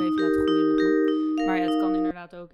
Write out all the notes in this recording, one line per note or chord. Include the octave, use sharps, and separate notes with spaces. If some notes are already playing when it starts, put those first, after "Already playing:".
Already playing: D#4
G4 A#4
D#4
G4 A#4
D#4
A#4 F5
D#4